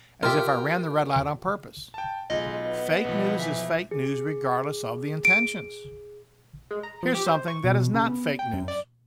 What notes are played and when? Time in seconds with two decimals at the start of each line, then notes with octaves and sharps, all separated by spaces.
0.23 F4 G4 A#4 E5 G5
1.94 G5 A5
2.30 B1 G#3 F4 D#5
2.66 B3
3.05 B1 F3
3.39 E3 E5
3.91 G#4
5.25 D7
6.71 G#3
6.83 A#5
7.03 F3
7.15 G4
7.26 C5
7.48 C#6
7.64 B2
7.94 C#3
8.06 B3
8.39 G5
8.53 F#2
8.68 D5